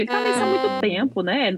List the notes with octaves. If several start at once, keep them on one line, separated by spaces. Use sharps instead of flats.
B3
B3
C4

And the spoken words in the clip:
Ele tá nisso há muito uhum. tempo, né?